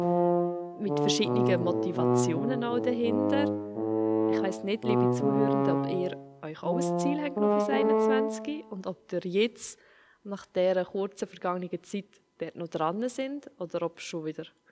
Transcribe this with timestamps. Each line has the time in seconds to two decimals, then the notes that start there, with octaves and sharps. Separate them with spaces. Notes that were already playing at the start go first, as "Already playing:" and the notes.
Already playing: F3
0.87 D3
1.24 B2
1.60 A2
1.95 B2
2.32 C#3
2.68 A2
3.03 G#2
3.77 A2
4.84 B2
5.20 C#3
6.64 F3
7.37 G#3
7.73 A3